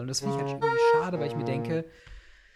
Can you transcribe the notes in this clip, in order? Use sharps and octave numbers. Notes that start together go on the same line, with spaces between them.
C#3
A#4
A#2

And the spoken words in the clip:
Und das finde ich halt irgendwie schade, weil ich mir denke,